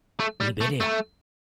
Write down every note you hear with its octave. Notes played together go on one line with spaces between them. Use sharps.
A3
G3
A3
A3